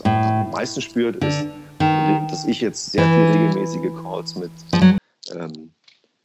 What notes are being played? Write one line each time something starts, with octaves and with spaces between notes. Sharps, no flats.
A2
D3
D#3
E3
F3
F#3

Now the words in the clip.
am meisten spürt, ist, dass ich jetzt sehr viel regelmäßige Calls mit ähm,